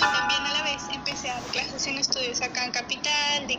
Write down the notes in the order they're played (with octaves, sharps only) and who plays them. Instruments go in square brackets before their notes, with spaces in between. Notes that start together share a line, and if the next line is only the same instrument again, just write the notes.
[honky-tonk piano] G#5 B5 D6 F6 F#6 A6